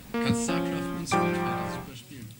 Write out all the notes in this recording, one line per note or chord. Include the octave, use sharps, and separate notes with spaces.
A#3
F3 C#4
G#2 F3 G3 G5 D6 D7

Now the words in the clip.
Du kannst StarCraft und Street Fighter super spielen.